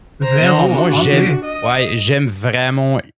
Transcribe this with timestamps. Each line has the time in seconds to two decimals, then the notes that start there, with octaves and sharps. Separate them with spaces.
0.23 C5 A#5
0.69 D4 F#4
1.45 D#5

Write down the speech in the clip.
Zéro? Non, moi, j'aime, ouais, j'aime vraiment,